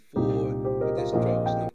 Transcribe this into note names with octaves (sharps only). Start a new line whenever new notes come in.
C2 A#2 D#4 G4
G4 C5
A#4 D#5
F4 A#4
A#1 A#2 A#4 D#5
A#4 D#5
D#5 G5